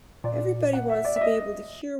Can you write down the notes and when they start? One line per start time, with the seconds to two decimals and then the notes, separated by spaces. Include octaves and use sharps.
0.24 A#2 D5
0.73 F#5
0.90 E5
1.05 D5
1.16 E5
1.21 D#5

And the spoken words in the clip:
everybody wants to be able to hear